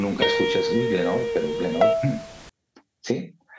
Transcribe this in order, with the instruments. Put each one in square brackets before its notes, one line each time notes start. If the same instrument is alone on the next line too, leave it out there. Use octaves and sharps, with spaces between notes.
[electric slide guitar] A#4
[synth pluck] E5